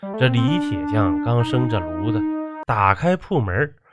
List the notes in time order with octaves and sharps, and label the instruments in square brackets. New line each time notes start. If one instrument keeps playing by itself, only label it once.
[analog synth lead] G3
A3
C4
C4
D4
D#4